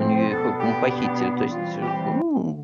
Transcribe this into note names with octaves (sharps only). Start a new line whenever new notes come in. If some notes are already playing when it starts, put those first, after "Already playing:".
Already playing: A2 F3 C4
B2 B3 D4 A4
G4
G4
E3 G3 C4 F4
G4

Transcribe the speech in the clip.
у нее их похитили. То есть ну,